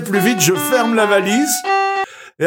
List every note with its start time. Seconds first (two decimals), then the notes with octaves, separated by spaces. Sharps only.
0.14 F#4
0.54 D4
0.97 G#3
1.30 F#5
1.64 G4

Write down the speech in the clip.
plus vite. Je ferme la valise et